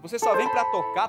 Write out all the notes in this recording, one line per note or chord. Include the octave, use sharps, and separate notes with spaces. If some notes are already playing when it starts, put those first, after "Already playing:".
A4
C5
B5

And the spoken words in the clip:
você só vem para tocar